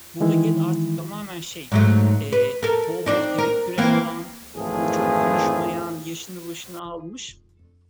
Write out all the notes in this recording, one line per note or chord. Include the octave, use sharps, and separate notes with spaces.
D#3 E3 G#3 E4
G#2 F#3 A3
B4
A4 A#4
C4 D4 D#4
A#4
E3 A#3 C4
G#1 F2 A2 E3 F3 G#4